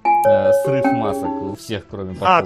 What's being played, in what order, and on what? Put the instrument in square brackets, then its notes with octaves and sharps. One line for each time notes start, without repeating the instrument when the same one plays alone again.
[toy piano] F4 G#5
C#5
C#5
G4
C#4 G5
G#4
D#4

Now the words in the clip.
э, срыв масок у всех, кроме А, Пахома.